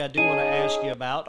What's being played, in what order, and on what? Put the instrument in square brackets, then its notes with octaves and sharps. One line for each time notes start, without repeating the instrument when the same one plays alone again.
[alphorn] C#4 [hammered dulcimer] D#4 A5 [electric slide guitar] G#4 [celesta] D#7